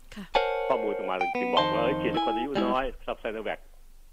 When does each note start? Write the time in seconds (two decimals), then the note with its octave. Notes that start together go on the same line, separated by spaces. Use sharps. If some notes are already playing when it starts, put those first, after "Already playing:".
0.35 A#4 C5 C#5 F#5 G#5 A5
1.21 G5
1.35 B3
1.57 F2 D#3 D#4 C5 A5 C6
2.14 E4 G#5
2.55 G3 G#3 E4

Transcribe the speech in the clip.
ค่ะข้อมูลตรงมาจึงบอกว่าเอ้ยฉีดแต่คนอายุน้อยสำหรับไซโนแวค